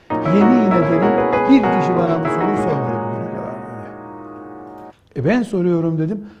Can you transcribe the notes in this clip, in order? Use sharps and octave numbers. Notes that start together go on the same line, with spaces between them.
A#2 F#3 C#4 D#4
C#4 E4
A#2 F#3 C#4 D#4 F#4
B2 A#3 C#4 E4
C#4 E4
E4 G#4
B2 A#3 C#4 F#4 A#4
G#4 B4
B2 G#3 C#4 G#4 B4
B2 G#3 C#4 F#4 A#4
D#3 A#3 C#4
D#3 A#3 C#4 E4 G#4
D#4 F#4
A#2 G#3 C#4
A#2 G#3 C#4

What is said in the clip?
Yemin ederim bir kişi bana bu soruyu sormadı bugüne kadar dedi. E ben soruyorum dedim.